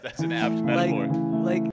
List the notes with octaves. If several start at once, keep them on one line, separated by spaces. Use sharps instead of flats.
E3
A3
C#3
C#3
E3
A3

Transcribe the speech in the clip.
that's an apt metaphor. Like,